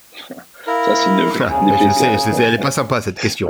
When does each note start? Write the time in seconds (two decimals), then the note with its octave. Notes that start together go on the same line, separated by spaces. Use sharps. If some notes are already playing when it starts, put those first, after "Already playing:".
0.67 E4 A#4 F5
1.50 C#3 G#5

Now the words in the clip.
Ça, c'est une. je sais, elle est pas sympa cette question.